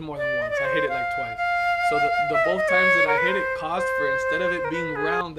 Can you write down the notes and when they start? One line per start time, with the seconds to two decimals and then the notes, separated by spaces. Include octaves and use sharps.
0.17 D5
0.42 D#5
0.50 D5
0.57 C#5
0.65 C5
0.89 F5
1.37 F5
2.33 E5
2.45 D#5
2.56 D#5
2.69 C#5
3.07 A#4
3.18 B4
3.28 C5
3.76 C5
4.65 A#4
4.72 B4
4.96 G#4